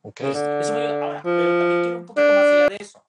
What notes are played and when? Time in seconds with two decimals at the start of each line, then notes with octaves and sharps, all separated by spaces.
0.22 C#3
0.34 D3
1.25 F3
2.17 D4